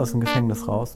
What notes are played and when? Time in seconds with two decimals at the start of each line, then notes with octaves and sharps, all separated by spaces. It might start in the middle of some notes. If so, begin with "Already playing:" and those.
Already playing: A#3
0.26 D4